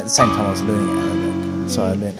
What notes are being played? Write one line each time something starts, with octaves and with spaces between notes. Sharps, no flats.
F#2 C#3 E4 D6 D#6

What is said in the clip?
at the same time I was learning Arabic, and so I learned